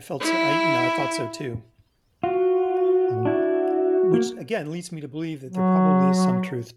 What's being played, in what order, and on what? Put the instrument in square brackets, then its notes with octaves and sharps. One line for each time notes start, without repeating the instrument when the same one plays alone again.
[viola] E4
[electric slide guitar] F4 [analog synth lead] F#4
[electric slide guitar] D4 E4
A#3
[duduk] F#3